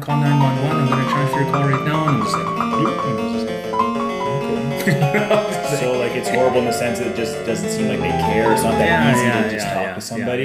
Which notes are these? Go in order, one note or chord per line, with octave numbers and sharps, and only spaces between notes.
A#3 A5
D#4
A5
F3 A#5
C3
A#3 D#6
D#4
D6
F3
C#6
C6
C3
E3 A#5
A1
D6
G2
D6
A1
E3 C#6
A1 D6
G2 C#6
D6
A1
C#6
A#3 D6
A2 C#6
F3 D6
A2 C#6
A#3
A2
F3
A2
B5
A#3 C6
C#3 C#6
F#3
B5
C#3
A#3
C#3
F#3
C#3
C#4 F#5
E4
G#3 D#5
F3
F5
C#4 E5
E4
G#3
F3
G3 F5
F#2 F5
F#5
D3
F5
F#2
G3
F#2
D3
F#2
E3
A3
C3
E2
G#5
E3 G5
A5
A3 G#5
C3 A#5
A5
E2
A3 G#5
A#2 A5
F#3
B5
A#2
A3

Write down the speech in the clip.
call nine one one. I'm gonna transfer your call right now." And I'm just like, and I was just like, "Okay." you know, I'm just like- So like it's horrible in the sense that it just doesn't seem like they care. It's not that easy to just talk to somebody.